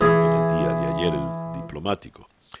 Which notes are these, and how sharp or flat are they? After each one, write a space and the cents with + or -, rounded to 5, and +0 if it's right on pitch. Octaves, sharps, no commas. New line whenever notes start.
E3 +10 G#4 +0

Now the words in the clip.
en el día de ayer el diplomático.